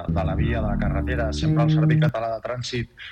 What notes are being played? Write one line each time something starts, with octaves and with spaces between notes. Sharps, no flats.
E2
D2
D2
D#1
D2
D#3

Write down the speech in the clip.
de la via, de la carretera. Sempre el Servei Català de Trànsit